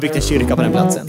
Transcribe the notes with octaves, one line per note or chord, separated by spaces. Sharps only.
D#3
G1
D#2 B2
B1 E3
F#3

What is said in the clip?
byggt en kyrka på den platsen.